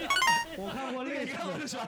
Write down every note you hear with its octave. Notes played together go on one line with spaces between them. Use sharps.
C#6
F#6
C6
A#5